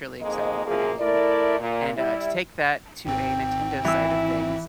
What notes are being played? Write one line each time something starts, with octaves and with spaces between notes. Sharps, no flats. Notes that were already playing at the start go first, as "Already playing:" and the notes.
F2 G#2 G#3 A#3 D#5
F#2 A#2 F3 A#3 G#4
A3 E4 A#4 D5
A#2
G3 E4
G#1 G#2 C4 G5
E3 E4 E6